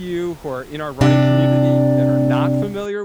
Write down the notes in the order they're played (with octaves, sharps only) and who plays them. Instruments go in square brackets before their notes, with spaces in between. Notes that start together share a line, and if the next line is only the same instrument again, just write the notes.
[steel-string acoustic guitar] C3 D4